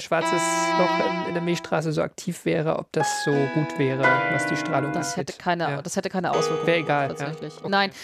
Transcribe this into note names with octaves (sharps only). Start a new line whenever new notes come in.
F3 E4 G5
G#5
B3 E4
C3 D#3 D4 B4 F5
D#3 A#3 B3 G#4 B4